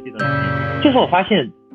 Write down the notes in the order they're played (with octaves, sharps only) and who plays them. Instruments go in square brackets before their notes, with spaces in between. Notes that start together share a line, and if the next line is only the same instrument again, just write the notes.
[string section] F#2 A#2 C#3 [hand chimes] D5 E6 G6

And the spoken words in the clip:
这段时间，就是我发现，